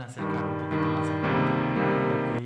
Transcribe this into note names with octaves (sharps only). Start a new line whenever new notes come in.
G2 D#3 G3
G2 D#3 G3
C#2 C3 D#3 G3 A#3
C#2 C3 D#3 G3 A#3